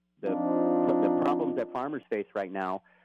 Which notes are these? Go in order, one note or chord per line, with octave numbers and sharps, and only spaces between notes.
F3 C4 D4 D#4 F4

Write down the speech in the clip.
the the problems that farmers face right now